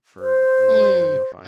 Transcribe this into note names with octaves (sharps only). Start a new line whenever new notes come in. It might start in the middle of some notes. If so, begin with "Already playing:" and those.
C5